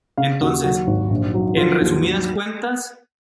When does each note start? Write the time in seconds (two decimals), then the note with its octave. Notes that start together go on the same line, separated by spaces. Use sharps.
0.17 C#3 F5
0.41 D#2 F#4
0.64 F#3 F#4
0.87 G#1
1.10 A#1
1.34 F#3
1.57 F3 F4
1.80 D#2
2.03 F#3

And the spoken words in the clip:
Entonces, en resumidas cuentas,